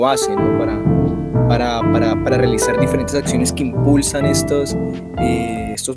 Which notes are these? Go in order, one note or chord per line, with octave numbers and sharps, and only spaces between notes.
A4
G4
A1 G2 D3 A3 E4
E1 D2 C3 F3 A3
B1 B2 A3
G1 G2 F3 A3 E4
B1 A2 G3 G4
A4
B4
E1 E2 C3 D5
E2 C3 F3 A3
B1 B2 G3
G1 F2 E3 G3 E5
C2 C3 F3 A3
F1 F2 E3 A3 F5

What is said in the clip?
base, ¿no? Para, para, para, para realizar diferentes acciones que impulsan estos, eh, estos